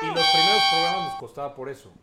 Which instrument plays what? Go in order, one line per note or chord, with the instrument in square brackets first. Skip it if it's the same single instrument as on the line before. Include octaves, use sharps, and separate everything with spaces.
[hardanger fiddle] G5 C#6